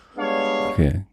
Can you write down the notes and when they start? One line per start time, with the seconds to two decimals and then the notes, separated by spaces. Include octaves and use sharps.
0.17 G3 G#3 B3 D4 C#5 F5